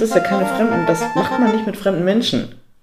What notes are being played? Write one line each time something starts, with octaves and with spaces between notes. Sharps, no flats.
C4 F5
C4
D4 A#4
C4
A#3 A5
A3
A#3 A5
C4
C4 A#4
A4